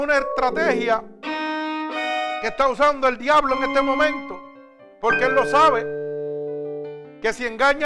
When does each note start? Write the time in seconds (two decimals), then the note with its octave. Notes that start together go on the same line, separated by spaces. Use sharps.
0.15 B4 C5 D5 C#6
0.31 A#4
0.48 F#3 G#3 C4 F#4 G#4 A4
1.23 D#4
1.91 D#5 F#5
3.49 C#4 C6
5.10 D3 G6 D#7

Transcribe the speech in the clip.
una estrategia que está usando el diablo en este momento, porque él lo sabe, que si engaña